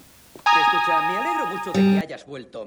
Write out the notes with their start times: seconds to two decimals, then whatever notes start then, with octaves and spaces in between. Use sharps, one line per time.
0.46 G#5 A#5 D#6
1.74 G3